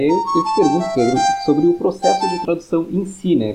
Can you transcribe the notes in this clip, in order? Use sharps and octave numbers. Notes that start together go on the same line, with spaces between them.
A#5
C#6
A5
G5
E5
F5
G5
G5
A5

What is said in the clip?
E eu, eu te pergunto, Pedro, sobre o processo de tradução em si, né?